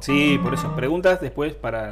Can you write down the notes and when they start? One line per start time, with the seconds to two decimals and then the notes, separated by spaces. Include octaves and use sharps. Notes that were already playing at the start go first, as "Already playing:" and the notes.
0.09 F#3 D4
0.27 F3 C#4
0.45 E3 D4
0.57 D4
0.64 D#3 D#4